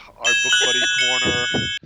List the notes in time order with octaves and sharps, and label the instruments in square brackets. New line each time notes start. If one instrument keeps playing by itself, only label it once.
[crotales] G#6 E7 G7
F#6 F#7 G7
C#7 G7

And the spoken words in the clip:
our book buddy corner,